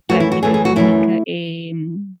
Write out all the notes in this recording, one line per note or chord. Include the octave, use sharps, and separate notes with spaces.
F#2 E3 A3 F#4
E4
F#4
F#2 E3 A3 G#4
G#4
F#4
F#2 E3 A3 E4